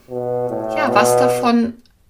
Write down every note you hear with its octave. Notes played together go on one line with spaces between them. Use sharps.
B2
A2
B2